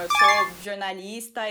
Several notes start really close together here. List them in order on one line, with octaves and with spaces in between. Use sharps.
D6 G#5 A6 C#6 C7